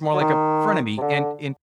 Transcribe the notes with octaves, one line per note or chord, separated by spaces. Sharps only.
F#3
D#3
C3
D3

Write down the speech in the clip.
more like a frenemy. And, and